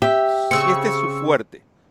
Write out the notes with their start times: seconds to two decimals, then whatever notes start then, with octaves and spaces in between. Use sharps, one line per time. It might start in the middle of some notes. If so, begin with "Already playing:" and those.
0.02 G4 E5
0.51 C#3 C4 C#6 E6 C#7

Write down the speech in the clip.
si este es su fuerte.